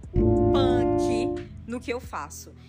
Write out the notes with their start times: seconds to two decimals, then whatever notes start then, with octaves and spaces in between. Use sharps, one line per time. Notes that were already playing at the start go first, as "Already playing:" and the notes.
0.16 G#1 D#2 A2 D4 F4